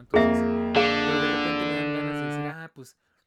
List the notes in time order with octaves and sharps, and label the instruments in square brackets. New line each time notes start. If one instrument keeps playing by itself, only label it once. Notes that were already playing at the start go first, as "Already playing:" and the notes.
[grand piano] F2 A#3 [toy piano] G#4 E5
[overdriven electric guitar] D3 [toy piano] G#4 F5